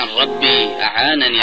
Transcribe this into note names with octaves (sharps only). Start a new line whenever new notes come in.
F3 A#3 F#4 G#4